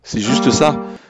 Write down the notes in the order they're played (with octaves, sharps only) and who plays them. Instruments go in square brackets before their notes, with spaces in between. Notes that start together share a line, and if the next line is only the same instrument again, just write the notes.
[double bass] G3 A#3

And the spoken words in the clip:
C'est juste ça.